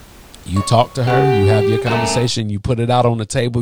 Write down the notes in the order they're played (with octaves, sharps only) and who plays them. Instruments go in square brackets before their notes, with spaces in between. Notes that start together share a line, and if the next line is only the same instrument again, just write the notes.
[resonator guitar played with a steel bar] C#5
[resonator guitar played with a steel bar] C#3 F#5 [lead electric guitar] G4
[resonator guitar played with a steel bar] A#2 A3 [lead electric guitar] F#4 A#4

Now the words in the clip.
you talk to her you have your conversation you put it out on the table